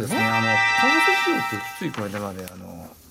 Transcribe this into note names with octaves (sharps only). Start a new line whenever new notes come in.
G5 A#5 D6 E6 B6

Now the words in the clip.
そうですね。あの為替市場ってついこの間まであの